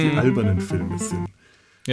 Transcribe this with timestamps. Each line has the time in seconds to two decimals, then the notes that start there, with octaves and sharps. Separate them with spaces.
0.05 D#3
0.18 F3
0.30 G3
0.44 A3
0.57 G3
0.70 D#3
0.81 G2
0.91 F3
1.01 A3
1.11 F3